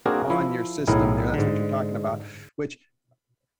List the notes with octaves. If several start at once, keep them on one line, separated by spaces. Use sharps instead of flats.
A#3 C4 D4 F#4 G#4 A#4
F3 E4
B1 A2 D#3 E4 G#4 A#4
G#2 D3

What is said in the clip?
on yeah. your system there that's what you're talking about which